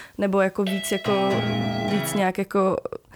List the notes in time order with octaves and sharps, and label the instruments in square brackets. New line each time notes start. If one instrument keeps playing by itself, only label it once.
[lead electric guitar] E5
[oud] C3 [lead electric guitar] E5
[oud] F2 A#2 G#3
C#3 E3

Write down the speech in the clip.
nebo jako víc jako víc nějak jako